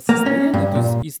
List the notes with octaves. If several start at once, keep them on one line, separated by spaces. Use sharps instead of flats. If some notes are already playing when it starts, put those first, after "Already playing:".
A#3
C#4
G2
A#2